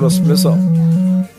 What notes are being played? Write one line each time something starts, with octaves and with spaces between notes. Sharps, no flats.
E3
F#3
E3
F#3
E3
F#3
E3
F#3